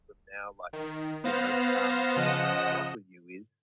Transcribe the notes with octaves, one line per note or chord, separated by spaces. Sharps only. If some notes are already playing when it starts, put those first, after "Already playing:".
D#3
B3 C5 F5 A#6
C#3 F3 D#5 F#5 D#6 E7